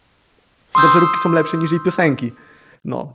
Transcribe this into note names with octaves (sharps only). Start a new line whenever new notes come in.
C6 D#6 E6 G6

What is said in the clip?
te przeróbki są lepsze niż jej piosenki. No.